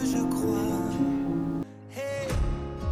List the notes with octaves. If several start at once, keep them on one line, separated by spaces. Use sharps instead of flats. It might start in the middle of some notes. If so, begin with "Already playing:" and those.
Already playing: C3 D#3
F3
A2
F3
C#3
E3